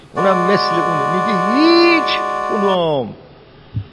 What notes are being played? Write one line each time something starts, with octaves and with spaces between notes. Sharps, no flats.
G#3 F#4 D5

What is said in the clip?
اونم مثل اونه. میگه هیچ کدوم.